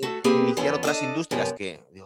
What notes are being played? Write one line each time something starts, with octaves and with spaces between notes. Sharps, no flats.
A3 F#4 A4
A#3 C4 G4 G#4 B4
E2 F3 B3 C#4
D4 A4 D#5
F#2 C3 F3 B3